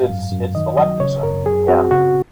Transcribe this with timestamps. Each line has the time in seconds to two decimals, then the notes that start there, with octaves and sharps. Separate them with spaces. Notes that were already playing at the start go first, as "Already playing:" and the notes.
Already playing: G#2 F5
0.09 F#2
0.32 F#2
0.55 D#3 D#5
0.77 F#3 D#5
1.00 C#3 C#5
1.23 F#2 A#4
1.46 F#2 G#4
1.68 C4 F#4
1.91 C#3 F#4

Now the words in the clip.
It's it's the leftism. Yeah.